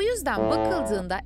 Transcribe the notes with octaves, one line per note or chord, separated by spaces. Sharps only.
A2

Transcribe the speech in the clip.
yüzden bakıldığında